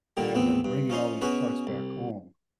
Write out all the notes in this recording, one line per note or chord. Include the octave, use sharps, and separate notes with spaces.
A#2 D3 D#3 G3
A#1 E2 B3 C4
G2
F3 C#4 D#4 C6
B2 C#4 F#4 G#4 B4
C2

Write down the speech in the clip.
and then bringing all these parts back home.